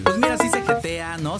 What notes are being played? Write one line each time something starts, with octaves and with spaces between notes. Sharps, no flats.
C#5
D#4
E4
G4
A#3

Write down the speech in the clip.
Pues mira, sí se jetea, ¿no?